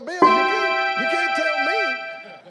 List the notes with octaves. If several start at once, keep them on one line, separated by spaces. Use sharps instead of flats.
F#4 E5 G5 D7